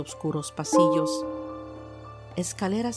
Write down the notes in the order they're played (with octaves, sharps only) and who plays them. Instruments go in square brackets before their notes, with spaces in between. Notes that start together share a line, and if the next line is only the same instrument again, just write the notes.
[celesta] D#4 C5 C6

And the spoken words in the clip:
oscuros pasillos, escaleras